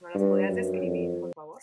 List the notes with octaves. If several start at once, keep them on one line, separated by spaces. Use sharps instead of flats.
G2
F#2
F2